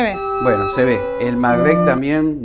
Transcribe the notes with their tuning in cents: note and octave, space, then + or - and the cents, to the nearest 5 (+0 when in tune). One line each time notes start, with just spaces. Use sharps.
G4 +0 E6 -30
C#4 -25 B4 +0
F3 +0 D4 +0 D5 +30